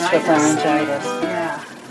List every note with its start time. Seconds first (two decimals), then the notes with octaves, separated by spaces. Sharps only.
0.13 A3 C4
0.26 G4
0.35 B2 A4
0.45 G4
0.57 A3 C4 F#4
0.68 D#4
0.79 A2
1.00 G3 B3
1.21 A2 E4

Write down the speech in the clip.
Just with laryngitis. Yeah.